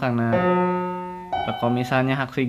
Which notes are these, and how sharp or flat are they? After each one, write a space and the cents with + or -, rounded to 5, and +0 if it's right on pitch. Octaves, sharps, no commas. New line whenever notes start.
F#3 -45
F#5 +25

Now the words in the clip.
karena uh, kalau misalnya Huxley